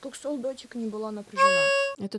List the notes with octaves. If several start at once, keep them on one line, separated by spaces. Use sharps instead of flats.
C#5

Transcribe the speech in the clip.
как солдатик, не была напряжена. Это